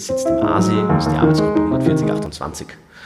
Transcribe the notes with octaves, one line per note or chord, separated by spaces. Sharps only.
C4
E4
G#2
F#3
G#3
D#2
D#2
D#3
G#3
D#4
C3
D#3
G#3